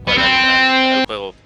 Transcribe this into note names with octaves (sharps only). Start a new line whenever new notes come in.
B3
C4